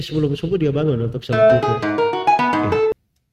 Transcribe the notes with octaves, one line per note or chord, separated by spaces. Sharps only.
A3
C4
G#4
G#2
A#4
F#4
G#5
B3
G#2
A4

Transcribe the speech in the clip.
sebelum subuh dia bangun untuk sholat witir. Ya.